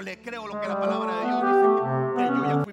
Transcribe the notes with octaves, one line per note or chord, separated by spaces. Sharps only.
G#3
G3
A3
B3
G4
A3
C3
B3
C#4
D3